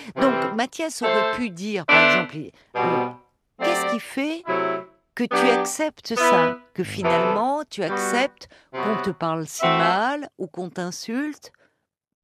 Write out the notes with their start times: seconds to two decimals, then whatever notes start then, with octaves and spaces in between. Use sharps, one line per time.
0.16 C3 E3 G3 C4
1.02 A3 E4 A4 C5
1.88 B3 D4 A4 C5 E5
2.74 B2 G3 C4
3.59 F#3 A3 C4 G4 D5
4.46 C3 F#3 A3 E4
5.31 F#3 B3 D4 G4
6.17 B3 E4 B4
7.02 C3 E3 B3 E4 A4
7.88 G3 B3 F#4
8.74 C3 F#3 B3 F#4
9.60 A3 C4 F#4 B4 E5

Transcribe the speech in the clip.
Donc, Mathias aurait pu dire, par exemple, euh, qu'est-ce qui fait que tu acceptes ça? Que hmm. finalement, tu acceptes qu'on te parle si mal ou qu'on t'insulte